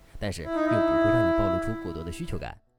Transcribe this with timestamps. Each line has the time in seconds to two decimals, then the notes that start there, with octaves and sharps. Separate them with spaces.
0.44 E4
0.55 D#4
0.65 E4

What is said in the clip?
但是又不会让你暴露出过多的需求感，